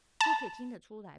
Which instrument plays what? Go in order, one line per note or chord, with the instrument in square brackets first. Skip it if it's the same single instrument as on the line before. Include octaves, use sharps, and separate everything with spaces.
[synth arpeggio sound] A5